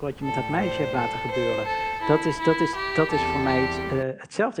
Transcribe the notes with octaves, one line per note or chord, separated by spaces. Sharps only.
A2 G3 A4
C5
A4
C5
A4
E4
E4
G4
E2 C3 G3 A4
G4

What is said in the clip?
wat je met dat meisje hebt laten gebeuren. Dat is, dat is, dat is voor mij het, uh, hetzelfde.